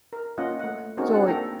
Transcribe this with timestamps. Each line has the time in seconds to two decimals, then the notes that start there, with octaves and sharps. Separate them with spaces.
0.13 A#4
0.38 A#3 C#4 F4 D#5 F#5
0.59 A3 F#5
0.97 C4 C#4 D#4 F#4 G#4 A#4
1.13 C4 D4 G#4 F#5 A5
1.27 A#3 A4 G5 A#5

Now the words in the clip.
Rồi,